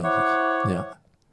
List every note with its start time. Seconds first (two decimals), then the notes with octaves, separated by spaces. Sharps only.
0.02 E4 C5 C#5 F#5 D6